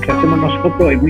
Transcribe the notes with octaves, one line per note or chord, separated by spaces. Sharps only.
C#4 C#6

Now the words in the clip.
que hacemos nosotros es muy